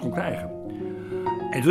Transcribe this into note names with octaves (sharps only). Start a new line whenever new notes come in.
F2 D#5
F3 F5
D#5
F2
F3
G#2
F#3
G#2
F#3
A#2 A#5
F#3 G#5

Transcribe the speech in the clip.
kon krijgen. En toen